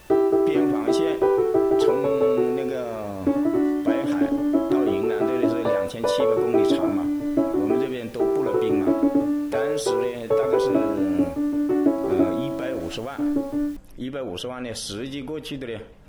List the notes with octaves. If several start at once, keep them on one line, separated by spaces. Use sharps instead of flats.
E4 G4
E4 G4
D4 F#4
E4 G4
G4 B4
F#4 A4
E4 G4
E4 G4
A4
G4 B4
A4 C#5
A4 C#5
F#4 A4
C#4
D4
E4
D4 F#4
C#4 E4
D4
C#4
C#4
D4
C#4 E4
D4 F#4
E4 G4
F#4 A4
E4 G4
C#4 E4
B4 D5
B4 D5
A4 C#5
F#4 A4
E4 G4
C#4 E4
E4
D4
D4
D4
C#4 E4
D4 F#4
E4 G4
E4 G4
B4
F#4 A4
D4 F#4
C#4 E4
C#4
C#4
D4
A4 C#5
G4 B4
A4 C#5
A4
G4 B4
D4
C#4 E4
D4
C#4
D4
D4
D4 F#4
C#4 E4
G4
F#4
C#4 E4
D4
C#4
D4